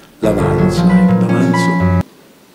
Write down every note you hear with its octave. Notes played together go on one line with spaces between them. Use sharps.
A#1
G1
F#3
F3
B4
A#2
C#4
B5
F#2